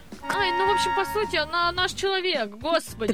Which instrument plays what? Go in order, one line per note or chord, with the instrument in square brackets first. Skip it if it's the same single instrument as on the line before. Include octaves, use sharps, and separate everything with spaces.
[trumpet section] C#4 A#5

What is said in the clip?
Ай, ну, в общем, по сути, она наш человек, господи.